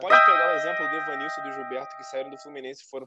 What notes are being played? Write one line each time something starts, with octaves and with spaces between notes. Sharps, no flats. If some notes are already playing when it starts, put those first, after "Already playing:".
D#5 E5 G5 D#6